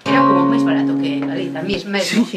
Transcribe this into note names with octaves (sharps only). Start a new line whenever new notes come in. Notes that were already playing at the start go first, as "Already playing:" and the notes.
C#3 A#3 C#4 F#4 C5